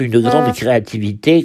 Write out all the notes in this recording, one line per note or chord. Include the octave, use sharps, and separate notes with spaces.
B3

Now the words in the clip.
une grande créativité